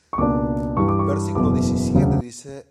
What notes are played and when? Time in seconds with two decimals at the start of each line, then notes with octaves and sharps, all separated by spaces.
0.13 C#6
0.18 C#2 B2 A#3 D4 D6
0.77 G2 E3 G3 C#6
0.88 D6
0.99 C#6
1.35 F#1 E2 B2 D6
1.95 E1 D2 C#3 F#3